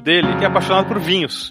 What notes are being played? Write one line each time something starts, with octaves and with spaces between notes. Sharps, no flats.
F2 C#3 F#3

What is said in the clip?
dele, que é apaixonado por vinhos.